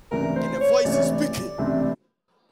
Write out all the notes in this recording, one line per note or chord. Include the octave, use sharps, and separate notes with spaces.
C#2 C3 E3 A3 D4 A#4
C5
C#5
C#2 C3 E3 A3 D4 D5
C#5
D5
C#2 C3 E3 A3 D4